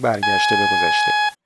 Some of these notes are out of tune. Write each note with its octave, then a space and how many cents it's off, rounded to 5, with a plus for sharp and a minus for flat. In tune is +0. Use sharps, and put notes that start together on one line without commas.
G#5 +20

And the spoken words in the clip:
برگشته به گذشته.